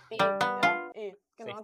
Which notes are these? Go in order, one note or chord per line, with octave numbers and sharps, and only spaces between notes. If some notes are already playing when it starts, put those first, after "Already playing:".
G3
B3
F4